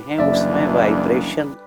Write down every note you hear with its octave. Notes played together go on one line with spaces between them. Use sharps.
F#1 D#2 E3 D4 D5 E5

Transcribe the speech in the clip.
हैं उसमें वाइब्रेशन